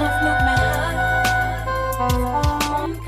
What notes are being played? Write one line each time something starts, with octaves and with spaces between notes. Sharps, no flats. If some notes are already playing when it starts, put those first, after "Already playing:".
F#5
F#5
C5
B3
D4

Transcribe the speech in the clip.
Hoffnung mehr hat und